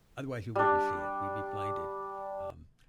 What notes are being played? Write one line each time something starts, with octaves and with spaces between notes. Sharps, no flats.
G3 D4